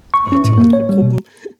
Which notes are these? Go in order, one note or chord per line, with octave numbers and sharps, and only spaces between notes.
C#6
C#4
A2
A#3
C#5
G3
B2